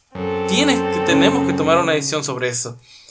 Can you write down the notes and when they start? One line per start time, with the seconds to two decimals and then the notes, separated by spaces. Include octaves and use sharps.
0.15 F#2 C4 A4
1.07 C#3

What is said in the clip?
Tienes que, tenemos que tomar una decisión sobre eso.